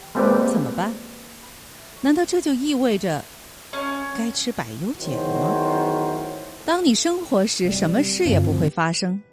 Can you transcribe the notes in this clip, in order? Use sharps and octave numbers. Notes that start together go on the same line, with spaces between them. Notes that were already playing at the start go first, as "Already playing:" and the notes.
G#3 A#3 C4 G4 B4 D5
C#4
E2 D#3 F#3 C5
C3 G3
D2 G2 D3 F3 C4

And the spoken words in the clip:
怎么办？难道这就意味着？该吃百忧解了吗？当你生活时，什么事也不会发生。